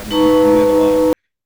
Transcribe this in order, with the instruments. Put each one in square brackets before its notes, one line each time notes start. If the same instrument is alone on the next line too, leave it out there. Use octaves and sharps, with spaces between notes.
[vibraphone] D#4 B4 A5 A#5 C#6